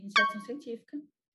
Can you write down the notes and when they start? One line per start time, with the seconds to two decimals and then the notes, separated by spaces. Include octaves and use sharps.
0.16 C#6 G6